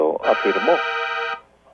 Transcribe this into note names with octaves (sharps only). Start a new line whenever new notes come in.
A#4 E5 G5 D#6 F#6